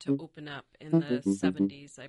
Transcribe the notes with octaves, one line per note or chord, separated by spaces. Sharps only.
C#3
E3
B2
G2
F#2
G2